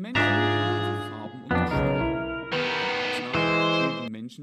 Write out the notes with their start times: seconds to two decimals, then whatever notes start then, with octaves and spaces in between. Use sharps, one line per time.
0.15 G#2 D4 F4 G#4 E5 A#5
1.51 F2 B3 D4
1.71 B1 C#3 D#4 A#4
2.01 E4
2.53 D#3 B3 B4
3.35 E3 G#3 C5